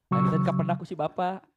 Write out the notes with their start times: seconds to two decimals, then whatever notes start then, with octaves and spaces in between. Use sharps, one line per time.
0.11 C#3 F#3 C#6 E6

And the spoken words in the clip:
Akhirnya kan kapan aku si Bapak.